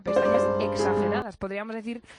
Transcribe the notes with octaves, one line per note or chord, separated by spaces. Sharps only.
G#3 D5
C5
G2 D5
C5
G2
G2
G2 G#4
G#3